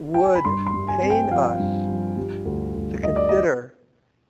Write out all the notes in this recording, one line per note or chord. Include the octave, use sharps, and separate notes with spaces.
G5
G#5
B5
G2 C6
C6
G2
G#5
C4
G5
F3 F5
G2
F3
G3
D2
D2
D2 D#5
D5
D#5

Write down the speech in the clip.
would pain us to consider